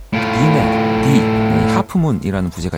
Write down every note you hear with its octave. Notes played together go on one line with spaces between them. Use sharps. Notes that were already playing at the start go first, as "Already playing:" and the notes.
A2 F4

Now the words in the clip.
딘의 D, 네, 이 하프문이라는 부제가